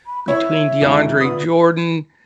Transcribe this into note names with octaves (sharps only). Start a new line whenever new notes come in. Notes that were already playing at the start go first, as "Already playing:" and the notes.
B5
E4 C#5 E5
F2 D#3 G#3
D3 F4 B4 D#6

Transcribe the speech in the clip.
between DeAndre Jordan